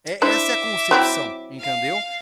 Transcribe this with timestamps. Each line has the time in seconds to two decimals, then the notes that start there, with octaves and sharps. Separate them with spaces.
0.22 D4 E4 C5 E5 D6
0.91 F#3 C4 E4
1.59 F5